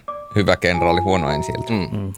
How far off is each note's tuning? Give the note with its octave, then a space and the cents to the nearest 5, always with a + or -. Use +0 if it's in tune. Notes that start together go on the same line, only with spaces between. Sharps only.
D5 +5 D6 -10
F4 -40 G#5 +0
F#4 +30 E5 -30 A#5 +0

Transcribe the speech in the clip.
hyvä kenraali, huono ensi mm. Mm.